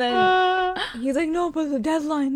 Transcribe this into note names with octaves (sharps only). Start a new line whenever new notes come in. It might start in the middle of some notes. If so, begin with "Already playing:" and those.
F#4